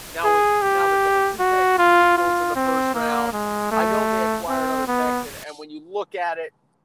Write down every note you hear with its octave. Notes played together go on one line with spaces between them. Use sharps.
G#4
G4
F#4
F4
F4
C4
A#3
G#3
A3
C4
B3